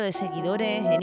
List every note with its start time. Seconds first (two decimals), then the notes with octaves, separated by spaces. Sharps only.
0.14 F#4
0.38 F#3
0.61 B3
0.84 C4 E5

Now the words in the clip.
de seguidores en